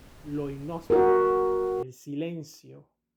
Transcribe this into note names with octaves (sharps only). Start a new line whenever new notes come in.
F#4 A#4